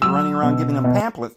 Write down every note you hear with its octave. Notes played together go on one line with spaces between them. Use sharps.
F#3 E6
B2
B2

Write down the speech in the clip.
were running around giving them pamphlets